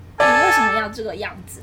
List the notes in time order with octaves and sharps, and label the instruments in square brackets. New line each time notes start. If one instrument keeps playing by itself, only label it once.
[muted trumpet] A4 [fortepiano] D5 [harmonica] G#5 [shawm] A5